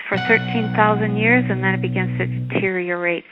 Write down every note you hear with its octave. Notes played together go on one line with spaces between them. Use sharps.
B1 F#5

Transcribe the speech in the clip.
for 13,000 years and then it begins to deteriorate